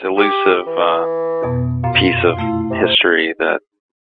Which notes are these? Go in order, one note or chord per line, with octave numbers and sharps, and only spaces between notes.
G4
E3
F2 B2 B3
F#2 A#2 F4
A3 E4
C3